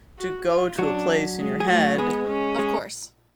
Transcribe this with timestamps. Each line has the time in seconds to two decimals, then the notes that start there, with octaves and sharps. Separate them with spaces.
0.19 F#4
0.49 F4
0.79 F#3 D4 F#4
1.39 G#3
1.60 G#4
1.68 F#3 A3 F#4
1.98 G#3 B3 G#4
2.28 C#4
2.59 G#3 G#4